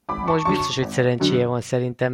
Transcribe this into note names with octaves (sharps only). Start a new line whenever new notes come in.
G#1 B5 D6
A5 C#6
F#2 D3 F#3 A5 C#6
G#1
F#2 D3 F#3